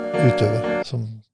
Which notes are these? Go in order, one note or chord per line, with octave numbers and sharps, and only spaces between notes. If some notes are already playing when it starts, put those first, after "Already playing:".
Already playing: F#3 A#3 D4
F#3 A#3 D4
F#3 A#3 D4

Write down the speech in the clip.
utøver som